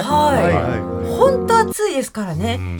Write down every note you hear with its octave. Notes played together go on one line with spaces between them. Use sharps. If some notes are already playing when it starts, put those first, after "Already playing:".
Already playing: G#3
F2
F2
F2
F2
A#3
A#3
F#3
A#3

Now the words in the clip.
はい、はい。はいはい。本当暑いですからね、うん。